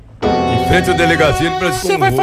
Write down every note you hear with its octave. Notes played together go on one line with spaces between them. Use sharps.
F2 C3 G#3 B3 E4 F#4 A4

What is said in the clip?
Em frente à delegacia, ele praticou Você um vai roubo.